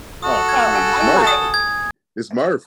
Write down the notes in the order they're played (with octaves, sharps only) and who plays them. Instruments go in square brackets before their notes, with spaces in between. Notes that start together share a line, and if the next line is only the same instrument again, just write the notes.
[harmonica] F#4 A4 [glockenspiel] D#6
[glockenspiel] G#6
G#5
G#5
D#6
G#6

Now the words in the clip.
Oh, so, I mean, it's I'm Murph. Like... It's Murph.